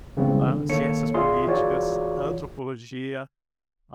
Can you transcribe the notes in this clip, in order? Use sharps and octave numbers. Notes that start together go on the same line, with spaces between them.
C#3 E3 G3 G#3 B3 C4
D3
D#3 A#3 A4 C#5 C#7
F4 G#4 D5 E5 C6
E3 F4 F#4 G#4 C#5 D5